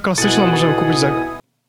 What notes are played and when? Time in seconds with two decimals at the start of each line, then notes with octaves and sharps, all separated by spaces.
0.18 B2 E4 A4 F#5 G#5 D#6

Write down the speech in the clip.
klasyczna możemy kupić za,